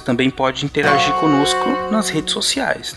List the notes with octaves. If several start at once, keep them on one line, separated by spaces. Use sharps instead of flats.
F#3 F#4 C5 D#5 F5 F#5 C#6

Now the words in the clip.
também pode interagir conosco nas redes sociais,